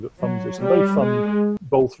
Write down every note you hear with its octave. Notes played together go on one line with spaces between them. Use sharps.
F#3
G3
G#3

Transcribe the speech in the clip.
that funds us, and they fund both